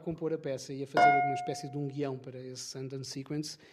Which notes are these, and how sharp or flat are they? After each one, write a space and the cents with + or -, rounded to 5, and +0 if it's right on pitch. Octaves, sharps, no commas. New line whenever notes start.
F5 +45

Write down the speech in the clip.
compor a peça e a fazer uma espécie de um guião para esse Sundance Sequence,